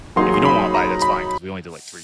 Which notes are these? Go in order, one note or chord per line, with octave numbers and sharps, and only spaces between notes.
F#3 A#3 D#4 G#4 C6
C6
B5
A#5
B5